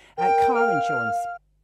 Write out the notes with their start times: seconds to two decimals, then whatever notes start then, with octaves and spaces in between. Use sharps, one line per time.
0.17 A#4 G5
0.55 F5 F6